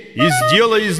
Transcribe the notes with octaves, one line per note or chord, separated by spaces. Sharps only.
D#5
F#5
D#5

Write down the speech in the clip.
и сделай из